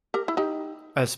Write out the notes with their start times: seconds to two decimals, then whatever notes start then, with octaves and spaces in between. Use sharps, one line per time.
0.14 G4 A#4
0.28 E4
0.37 D#4 G4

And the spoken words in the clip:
Als